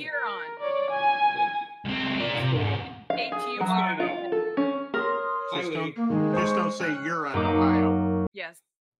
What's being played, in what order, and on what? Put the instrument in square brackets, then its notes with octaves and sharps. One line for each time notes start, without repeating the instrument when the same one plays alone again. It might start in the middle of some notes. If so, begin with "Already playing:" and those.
[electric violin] A#4
C#5 D5
G#5
[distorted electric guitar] C#2 C4
F4 D5
C3
E2 G#2
[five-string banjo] F5
G#4
F#3
F4
A4
C#4
[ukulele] A#4 [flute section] C#5 C6 D#6
[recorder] A#3
[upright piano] D#3 [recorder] G#3
[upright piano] C5 C#6
[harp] C#4 F#6
F#2 A#3 D#4 D6